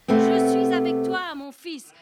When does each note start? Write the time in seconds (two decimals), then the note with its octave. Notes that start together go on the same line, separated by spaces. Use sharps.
0.08 C3 A3 B3 C4